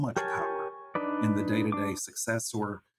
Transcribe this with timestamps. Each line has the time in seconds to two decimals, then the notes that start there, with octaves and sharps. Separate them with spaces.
0.17 G4 A#4 C#5 G#5 A5
0.95 D4 D#4 B4 D5
1.72 D4 D6